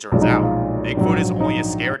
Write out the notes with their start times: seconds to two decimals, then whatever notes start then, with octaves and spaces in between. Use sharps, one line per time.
0.12 B1 A#2 F3 G#3
0.22 D#4
0.33 D#4
0.43 F4
0.97 A#1 G#2 F#3
1.40 D#4